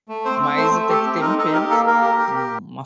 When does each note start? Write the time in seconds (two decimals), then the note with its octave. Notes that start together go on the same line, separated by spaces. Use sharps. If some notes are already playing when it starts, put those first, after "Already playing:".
0.08 A3
0.25 C4 C5
0.42 C4
0.57 A3 C5
0.74 A3
0.89 G4 A4
1.06 C4
1.21 D#4 A#4
1.38 D#4 A4
1.53 G4 A#4
1.70 A#3 A4
1.86 A#3 A#4
2.02 G4
2.18 G4
2.35 G4